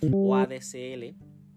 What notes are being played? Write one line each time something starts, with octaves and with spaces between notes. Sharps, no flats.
D#3
C3
G3